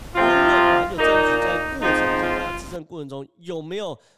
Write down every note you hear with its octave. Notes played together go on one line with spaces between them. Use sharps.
C3 F3 C4 F4
A#2 A#3 D#4
D#4
G#2 F3 C4 D#4
F4